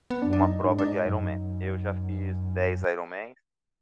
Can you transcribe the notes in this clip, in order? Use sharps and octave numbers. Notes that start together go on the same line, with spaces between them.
B3
F#2 D4
D4
D#4
G#2 D4
D4
D#4
F#2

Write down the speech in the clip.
uma prova de Ironman. Eu já fiz 10 Ironmans,